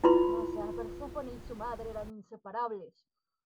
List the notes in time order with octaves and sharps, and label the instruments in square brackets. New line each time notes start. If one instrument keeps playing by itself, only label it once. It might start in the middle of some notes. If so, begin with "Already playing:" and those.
[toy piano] E4 F4 B4 B5 C6